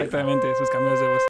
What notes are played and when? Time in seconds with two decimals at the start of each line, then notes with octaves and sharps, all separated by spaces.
0.25 C5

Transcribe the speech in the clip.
exactamente, sus cameos de voz.